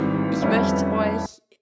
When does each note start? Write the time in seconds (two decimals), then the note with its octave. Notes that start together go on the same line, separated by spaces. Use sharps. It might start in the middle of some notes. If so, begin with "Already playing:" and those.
Already playing: G#1 G#2 E3 G3 C4
0.42 F2 E3 G3 C#4 E4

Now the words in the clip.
Ich möchte euch